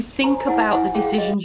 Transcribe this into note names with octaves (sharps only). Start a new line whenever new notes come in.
C5 G#5 A#5
E4 F#5 G#5
E4 F#5 G#5
G#4 F5 G5
D#5 F5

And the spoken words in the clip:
think about the decisions